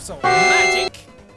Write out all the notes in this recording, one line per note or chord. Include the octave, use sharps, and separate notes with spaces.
F#4 G4 C5 E5 C7